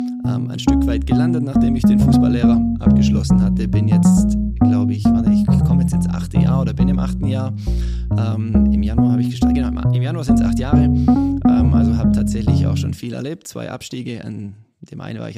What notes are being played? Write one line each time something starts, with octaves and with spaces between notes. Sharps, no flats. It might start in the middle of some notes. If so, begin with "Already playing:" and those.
Already playing: B3
B2
C#2 C#4
B2 B3
F1 A#3
G#3
D#2 C#3
A#3
B3
F1 A#3
D#2 C#3 G#3
A#1 F#3
G#2
F3
F#3
A#1 G#3
G#2 B3
F1 A#3
G#3
D#2 C#3 F#3
D#3
F3
F1 F3
D#2 C#3 F3
A#1 F#3
G#2
A#1
G#2
C#2 G#3
B2 B3
C#2 B3
B2
F1 A#3
D#2 C#3 B3
B3
F1 C#4
B3
D#2 C#3
A#3
F1 G#3
F2 C#3